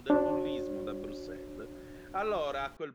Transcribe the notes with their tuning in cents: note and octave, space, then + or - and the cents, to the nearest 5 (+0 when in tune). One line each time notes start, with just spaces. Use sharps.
D4 +0 F#4 +0 C#5 -45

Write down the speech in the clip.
del bullismo da Bruxelles, allora a quel